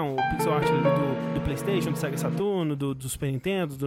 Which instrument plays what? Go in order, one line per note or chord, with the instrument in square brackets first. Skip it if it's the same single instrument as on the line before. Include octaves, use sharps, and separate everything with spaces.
[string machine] C#3 E3 A#3 [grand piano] G5
[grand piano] A4
A#4
C#5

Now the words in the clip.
O pixel art ali do, do PlayStation, do Sega Saturn, do, do Super Nintendo, do